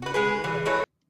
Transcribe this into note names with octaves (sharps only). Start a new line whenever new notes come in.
F#4 B4
G#3 G#4 B4
E3
E3 F#3 A3 C#5